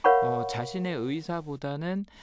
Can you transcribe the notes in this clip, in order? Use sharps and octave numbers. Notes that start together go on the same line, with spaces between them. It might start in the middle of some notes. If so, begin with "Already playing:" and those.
A#4 C#5 F5 F#5 B5 C#6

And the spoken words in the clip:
어, 자신의 의사보다는